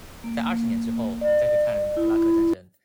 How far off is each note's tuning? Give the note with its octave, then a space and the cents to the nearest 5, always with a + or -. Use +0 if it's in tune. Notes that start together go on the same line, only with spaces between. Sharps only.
A#3 -20
D5 +35
E4 +20